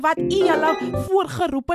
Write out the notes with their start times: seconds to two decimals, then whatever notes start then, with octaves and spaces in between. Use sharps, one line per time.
0.17 D2 C3 F3
0.41 E4 F4 G#4 C5 F5
0.53 A3 F#4 A4 A#4 C#5 G5
0.65 G4 G#5 D#6 B6
0.81 B2 F3
0.93 G1 C4 D5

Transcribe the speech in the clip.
wat U hulle voorgeroep